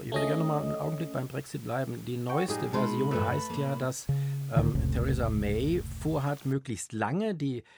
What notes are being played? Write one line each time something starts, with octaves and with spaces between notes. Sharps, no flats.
A3 C#4 D#5
F#5 G5 C#6
A2 G3 D#4 G#4
B2 G#3 D#4 A5 B5 C6
E2 G2 A#2 A3 A4 B4
A#2 A#3
C#3
C#2 A2 D3 D#3
F1 C#2 A2 C3